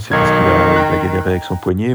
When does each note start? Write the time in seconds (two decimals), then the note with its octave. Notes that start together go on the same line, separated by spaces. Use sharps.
0.12 B1 D#3 G#6
0.76 G5 A#5 F#6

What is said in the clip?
C'est parce qu'il a, il a galéré avec son poignet.